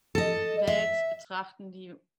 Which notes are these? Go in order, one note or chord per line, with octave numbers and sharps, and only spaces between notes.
A4 D#5
E5